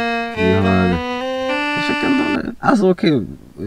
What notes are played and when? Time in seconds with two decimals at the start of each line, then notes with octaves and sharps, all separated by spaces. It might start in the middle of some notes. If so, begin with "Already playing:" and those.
Already playing: A#3
0.35 A3
0.63 A#3
0.92 B3
1.20 C4
1.49 D4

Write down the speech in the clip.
Vi har Jag checkar en dollar, alltså okej, okay.